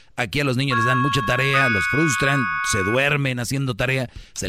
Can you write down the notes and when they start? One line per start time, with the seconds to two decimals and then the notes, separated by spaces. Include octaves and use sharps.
0.71 C#6 F6 G#6
1.54 D#6 F#6 C#7 D#7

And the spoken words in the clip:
Aquí a los niños les dan mucha tarea, los frustran, se duermen haciendo tarea, se